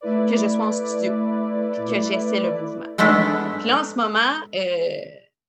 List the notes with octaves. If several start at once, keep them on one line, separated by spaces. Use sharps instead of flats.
A3 E4 B4 D5
G#3 A3 B3 D4 E4